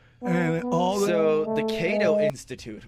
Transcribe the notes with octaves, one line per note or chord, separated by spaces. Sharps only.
B3
B3
G#3
A3
G#3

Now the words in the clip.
And all the So the Cato Institute.